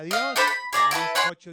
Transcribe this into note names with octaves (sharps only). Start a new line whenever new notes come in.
D#5 F5
D4 A4 C5 B5
B5
G#4 D5 E5 A#5
E4 F#4 A4 B4
C#5 F#5 G#5 C6